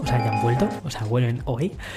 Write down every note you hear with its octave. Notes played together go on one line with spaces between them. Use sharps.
A#2 G#3 C4 G#5
G5
G#5
A#2 G#3 C4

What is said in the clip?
O sea, ya han vuelto. O sea, vuelven hoy.